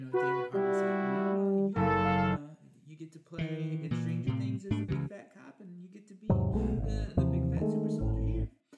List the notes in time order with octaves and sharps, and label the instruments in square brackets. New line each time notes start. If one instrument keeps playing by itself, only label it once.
[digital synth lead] F#4 [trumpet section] B4
[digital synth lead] G3 [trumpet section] E4 F#4
[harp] F#1 [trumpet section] A4
[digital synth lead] F5
[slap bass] D#3 E3
A#2 E3
A2 C3 C4
G#2 A3 D4
C#2 G#2 C#3 E3
[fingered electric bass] E2 G#2 C3 F#3
B1 B2 G#3 A3
G#1
D#2 C3 E3 F3
D#3 G#3 A3
G#1 A2